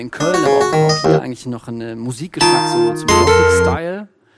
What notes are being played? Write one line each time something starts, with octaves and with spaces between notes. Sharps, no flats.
D4
F#4
C#3
F#4
D#3
D#5
D#2
D#3 F4 A5
F2 G#3 F4 A4 C6
F2 A4 A#4